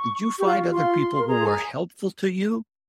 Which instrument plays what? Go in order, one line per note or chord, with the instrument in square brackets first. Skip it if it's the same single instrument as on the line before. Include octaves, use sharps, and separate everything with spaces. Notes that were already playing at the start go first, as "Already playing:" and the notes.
Already playing: [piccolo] C#6
[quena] G4
F4
[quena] F4 [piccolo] C6
[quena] A#4
[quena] G#4 [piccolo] A#5
[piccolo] G#5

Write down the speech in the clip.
Did you find other people who were helpful to you?